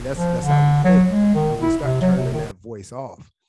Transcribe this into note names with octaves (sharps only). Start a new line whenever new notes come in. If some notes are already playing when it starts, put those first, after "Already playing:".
F3
D3
F#3
G#3
D#3
E4
C3
F#3
C3
D#3